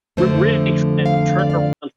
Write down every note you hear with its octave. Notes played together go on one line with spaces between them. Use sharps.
F2 D3 F3 A3 C5
F5
D5
F5